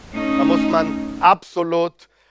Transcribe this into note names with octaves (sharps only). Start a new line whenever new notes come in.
A3 C#4 D#4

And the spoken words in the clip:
Da muss man absolut